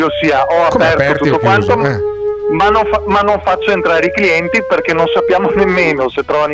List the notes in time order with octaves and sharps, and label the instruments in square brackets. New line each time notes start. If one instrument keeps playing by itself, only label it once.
[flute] D5
C#5
C#5
C5
C#5
A4
G#4
G#4
A4
C#5
C5
B4
A#4
A#4
G#4
F#4
D4